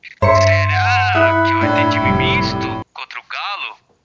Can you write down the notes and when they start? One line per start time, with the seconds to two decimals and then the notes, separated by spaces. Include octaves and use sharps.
0.22 G2 C5 E5 C#7
0.71 F#5
1.15 E4 E5 D#6 F#6
1.61 A2 D4
2.00 F1 G3